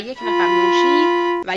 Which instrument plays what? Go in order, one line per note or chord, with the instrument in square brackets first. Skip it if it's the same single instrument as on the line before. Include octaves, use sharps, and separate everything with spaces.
[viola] F4 B5